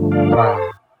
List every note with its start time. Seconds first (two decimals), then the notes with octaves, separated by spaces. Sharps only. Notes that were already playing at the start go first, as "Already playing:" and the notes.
Already playing: G2 D3 F3 A3
0.11 D5 F5
0.32 A#4 D5
0.54 A4 C5